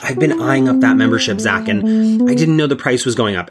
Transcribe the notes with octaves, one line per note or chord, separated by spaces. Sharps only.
F#4
E4
D#4
C4
G3
A3
A3
A3
G3
A3
B3